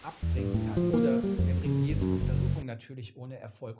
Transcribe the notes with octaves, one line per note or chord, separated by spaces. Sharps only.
E2
G2
A2
F3
A#3
G3
F2
C#3
G1
F#2
F#1